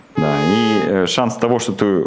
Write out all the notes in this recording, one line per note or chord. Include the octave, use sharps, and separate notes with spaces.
G#4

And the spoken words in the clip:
Да, и э, шанс того, что ты